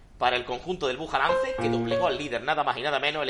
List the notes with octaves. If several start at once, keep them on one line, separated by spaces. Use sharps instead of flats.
C5
A#2
C#5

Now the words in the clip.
para el conjunto del Bujalance, que doblegó al líder nada más y nada menos el